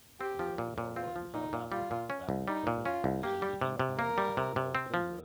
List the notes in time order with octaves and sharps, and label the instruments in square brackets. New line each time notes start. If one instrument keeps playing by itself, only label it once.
[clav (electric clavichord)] C4 [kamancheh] G4
[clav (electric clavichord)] F3
A#2
A#2
[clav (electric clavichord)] C4 [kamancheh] F4
[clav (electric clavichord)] F3
[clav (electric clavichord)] A#2 [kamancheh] D#4
[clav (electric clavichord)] A#2
[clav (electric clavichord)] G3 [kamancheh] F4
[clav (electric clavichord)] A#2
C#4
C2
[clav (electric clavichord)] G3 [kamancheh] D#4
[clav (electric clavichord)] A#2
[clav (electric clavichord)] C#4 [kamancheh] F4
[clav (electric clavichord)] C2
[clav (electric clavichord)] A#3 [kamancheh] G4
[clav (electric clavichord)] G3
C3
C3
[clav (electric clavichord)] A#3 [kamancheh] A#4
[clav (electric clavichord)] G3
C3
C3
C4
F3